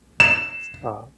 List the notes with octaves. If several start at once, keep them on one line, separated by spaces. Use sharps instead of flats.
E7